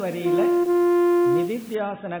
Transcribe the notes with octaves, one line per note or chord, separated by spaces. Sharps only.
F4
F4